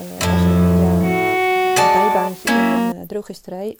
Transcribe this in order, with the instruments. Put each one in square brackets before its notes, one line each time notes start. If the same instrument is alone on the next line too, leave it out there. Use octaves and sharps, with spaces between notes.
[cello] F2 [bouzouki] A2 E4
[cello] F#4
[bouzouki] G#3 D5 A5
[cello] A#3 [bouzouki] C#4 E4